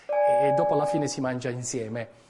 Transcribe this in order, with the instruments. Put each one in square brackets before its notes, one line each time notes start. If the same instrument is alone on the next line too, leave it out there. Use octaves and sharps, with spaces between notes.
[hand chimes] D5 G#5